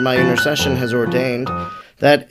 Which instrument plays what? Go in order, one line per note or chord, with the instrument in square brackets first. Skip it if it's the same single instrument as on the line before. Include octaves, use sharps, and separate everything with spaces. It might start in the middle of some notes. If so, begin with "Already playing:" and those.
Already playing: [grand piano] F#6
[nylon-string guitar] C#3 F3 [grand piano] A6
[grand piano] F#6
[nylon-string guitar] F2
C#3 F3
[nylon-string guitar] F2 [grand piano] D#6